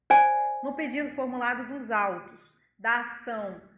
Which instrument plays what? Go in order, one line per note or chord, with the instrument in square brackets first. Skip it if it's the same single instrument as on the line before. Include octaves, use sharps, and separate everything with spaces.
[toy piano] C5 D5 G#5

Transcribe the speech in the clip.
no pedido formulado dos autos da ação